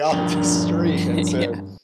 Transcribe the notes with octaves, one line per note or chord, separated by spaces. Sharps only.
G2 F3 D4 A#4 G5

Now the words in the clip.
off the street and said,